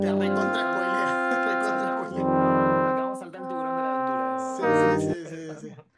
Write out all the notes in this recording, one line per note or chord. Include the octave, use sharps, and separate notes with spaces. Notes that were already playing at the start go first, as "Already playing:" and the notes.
Already playing: G2 G3
C4 F4
F2 D#3 G3 C4
C4
G2 D#3 G3 A#3 D#4